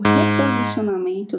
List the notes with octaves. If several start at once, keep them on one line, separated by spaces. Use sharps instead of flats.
G#2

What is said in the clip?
reposicionamento